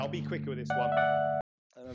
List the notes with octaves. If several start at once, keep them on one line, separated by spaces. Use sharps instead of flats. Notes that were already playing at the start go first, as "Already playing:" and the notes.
Already playing: G2 D3 A3
D5 F#5
E5
D5 F#5